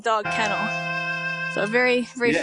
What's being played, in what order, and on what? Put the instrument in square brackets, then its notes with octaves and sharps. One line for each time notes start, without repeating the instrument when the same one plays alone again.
[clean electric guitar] E3 F5 G5 [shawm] C5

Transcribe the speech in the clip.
Dog Kennel. So very, very yeah.